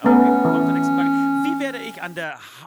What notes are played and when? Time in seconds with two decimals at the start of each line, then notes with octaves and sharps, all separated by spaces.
0.04 A3 B3 C#4
0.45 E3